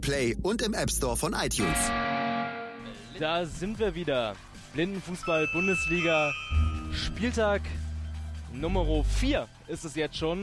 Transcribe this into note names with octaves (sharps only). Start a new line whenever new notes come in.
A#3 C#4
E6 E7
E7
D#6 D7 D#7 G7
D#7
D#2
D#2
G1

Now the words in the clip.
Play und im App Store von iTunes. Da sind wir wieder. Blindenfußball Bundesliga Spieltag Nummer 4 ist es jetzt schon.